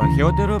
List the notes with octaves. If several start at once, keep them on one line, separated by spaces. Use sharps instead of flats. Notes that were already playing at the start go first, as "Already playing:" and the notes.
D2 C#3 E3 A#5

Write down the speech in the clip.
αρχαιότερο